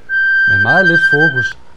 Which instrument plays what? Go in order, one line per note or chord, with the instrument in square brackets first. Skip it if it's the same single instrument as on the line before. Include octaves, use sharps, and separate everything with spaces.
[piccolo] G6